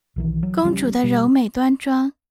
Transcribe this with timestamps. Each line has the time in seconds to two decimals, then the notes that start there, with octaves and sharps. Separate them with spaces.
0.16 B1 D#3 E3
0.43 F#3
0.63 C#3 F3 G3 C#4
1.03 B2 G3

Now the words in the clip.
公主的柔美端庄